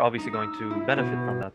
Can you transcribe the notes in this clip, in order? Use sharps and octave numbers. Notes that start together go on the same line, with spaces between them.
D#4
E6
E4
B2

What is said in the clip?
obviously going to benefit from that